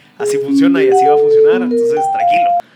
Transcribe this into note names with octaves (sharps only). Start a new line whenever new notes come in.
G#4
C#4
G4
F#5
A4
A4
B3
A#4
G5
F5